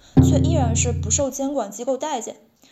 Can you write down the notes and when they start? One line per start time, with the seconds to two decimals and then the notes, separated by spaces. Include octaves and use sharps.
0.17 F2 B2 D3 C4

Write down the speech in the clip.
却依然是不受监管机构待见。